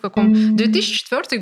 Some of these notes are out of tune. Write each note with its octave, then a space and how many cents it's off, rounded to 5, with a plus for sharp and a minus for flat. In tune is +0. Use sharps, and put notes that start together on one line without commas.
A3 -30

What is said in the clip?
каком... 2004